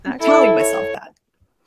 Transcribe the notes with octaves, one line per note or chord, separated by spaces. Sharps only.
E4 A4
C#5